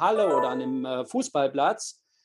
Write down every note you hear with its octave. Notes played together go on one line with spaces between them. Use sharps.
D5
E5
B4
A5
A4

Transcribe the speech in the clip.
Halle oder an einem äh, Fußballplatz,